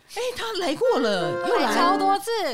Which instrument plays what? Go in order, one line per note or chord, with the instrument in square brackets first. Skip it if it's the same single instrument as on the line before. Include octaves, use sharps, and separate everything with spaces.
[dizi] A#4
[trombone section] F4 [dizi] C5
[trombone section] F#2 D4 [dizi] G#4